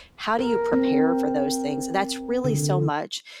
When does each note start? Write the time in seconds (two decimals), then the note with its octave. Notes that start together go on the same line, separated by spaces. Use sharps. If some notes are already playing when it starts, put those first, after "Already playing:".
0.39 A#4
0.73 C4
2.44 D3